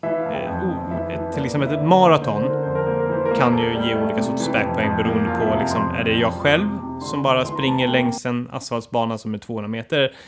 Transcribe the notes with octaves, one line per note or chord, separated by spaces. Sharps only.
E3 E5
F5
E2
G5
F2
F2
E3 E5
E3
A#3 D5
E3
E5
D3 D5
A#3
D3 C5
C5
D3
A#4
F2 C5
A#4
A#3 C5
A#4
E3 C5
A#4
A#3
E2 A4
G3
A3
C3
E3 G4
F2
F2
A#3
E2 F4
E5
C3
F5
F2 C6
G3
F2
F3
C3 D6
C3
D3 C6
E2
E3 C6
A#5
C3 A5
G5
A#3 G5